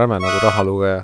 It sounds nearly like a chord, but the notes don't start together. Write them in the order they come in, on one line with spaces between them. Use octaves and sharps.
C#6 E5 D#6 F#6